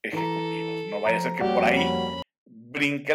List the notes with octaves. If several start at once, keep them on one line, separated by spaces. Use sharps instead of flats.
E3 A4 A#5
F3 A#5
F2 G3 A#3 C#4 F#4 G4 D5
B5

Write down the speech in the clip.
ejecutivos. No vaya a ser que por ahí brinque